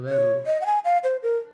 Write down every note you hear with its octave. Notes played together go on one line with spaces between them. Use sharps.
C#5
D#5
F#5
G#5
F5
C5
A#4